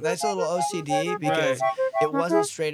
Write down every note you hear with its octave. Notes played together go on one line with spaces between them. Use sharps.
A#4
F5 G#5
A#4
F5 G#5
G#4
C#5 G5
G#4
C#5 G5
C5
E5 G5 C#6
C5
E5 G5 C#6
C#4
E4 G#4